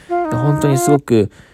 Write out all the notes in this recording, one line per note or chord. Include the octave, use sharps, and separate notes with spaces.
F4
D#4
F4